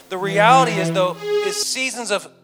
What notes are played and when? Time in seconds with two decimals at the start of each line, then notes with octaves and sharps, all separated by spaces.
0.19 E3
1.11 G#4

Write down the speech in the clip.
The reality is though, is seasons of